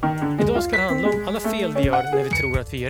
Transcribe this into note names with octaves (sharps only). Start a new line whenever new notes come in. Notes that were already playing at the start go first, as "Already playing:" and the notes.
D#3
D3
G#3
F4
B6
C4
G#3
A3
C#4
F#5
G#4
C#7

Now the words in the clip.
Idag ska det handla om alla fel vi gör när vi tror att vi gör